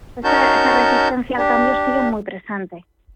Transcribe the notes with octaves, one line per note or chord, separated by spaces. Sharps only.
C#4 D#4 F#4 A#4 A5 G6
D4 G4